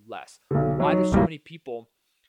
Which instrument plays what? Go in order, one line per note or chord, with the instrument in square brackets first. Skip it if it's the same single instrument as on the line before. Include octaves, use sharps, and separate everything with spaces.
[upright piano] B1 D3
F#3 D#4
[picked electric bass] D1 G3 A#3 [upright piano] G#1 E3 F#3